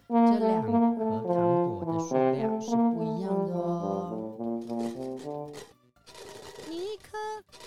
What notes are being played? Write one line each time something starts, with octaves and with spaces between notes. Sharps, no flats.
A#3
A3
A#3
A3
F3
E3
C3
A3
A#3
A3
G3
F3
G2
A2
A#2
A#2
C3
D3